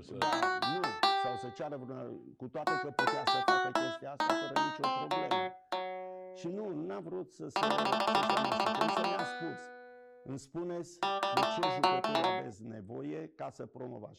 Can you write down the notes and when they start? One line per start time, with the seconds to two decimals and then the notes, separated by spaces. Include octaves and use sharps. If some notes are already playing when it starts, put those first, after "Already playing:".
0.22 D#4
0.33 E4
0.42 F#4
0.62 G4
0.84 A4
1.03 G4
2.67 F#4
2.99 B4
3.07 A4
3.27 G4
3.48 F#4
3.75 E4
4.20 D#4
4.30 E4
4.56 D#4
4.84 C4
5.11 F#3
5.31 F#3
5.72 F#3
7.56 G3
7.63 A3
7.70 G3
7.78 A3
7.85 G3
7.92 A3
8.00 G3
8.07 A3
8.15 G3
8.23 A3
8.29 G3
8.37 A3
8.44 G3
8.52 A3
8.60 G3
8.66 A3
8.75 G3
8.81 A3
8.88 G3
8.97 A3
9.04 G3
9.19 B3
11.03 G3
11.23 G3
11.37 G3
11.43 A3
11.63 F#3
11.84 F#3
12.04 A3
12.15 E3
12.24 F#3